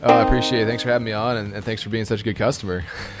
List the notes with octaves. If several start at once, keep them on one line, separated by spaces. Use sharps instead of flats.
D#3 C4 D#4